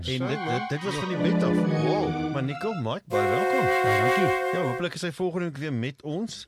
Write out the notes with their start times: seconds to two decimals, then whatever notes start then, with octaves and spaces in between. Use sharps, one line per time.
0.18 F#5 G5 C6 C#6
0.72 A#5 B5 C#6 D#6 G6 A#6
1.04 F3 G#3 D4 B4 D5
1.58 D#3 F#4 D#5 G#5 G#6 C#7
1.94 E2 D#3 F#5 D6
2.39 F5 E6
3.10 F#4 C5 F5